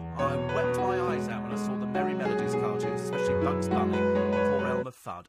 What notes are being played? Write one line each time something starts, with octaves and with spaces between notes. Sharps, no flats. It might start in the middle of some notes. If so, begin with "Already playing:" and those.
Already playing: E2
B2 C#5
B4
B2
F#4
G#3
G#3
F#3 F#4
G#4
B2
G#4
F#3 G#4
B4
F#2
E4
G#3 F#4
B4
G#3 C#5
B4
C#5
F#3 B4